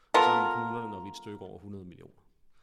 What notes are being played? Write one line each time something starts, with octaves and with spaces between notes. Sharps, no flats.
B3 F4 A4 A#4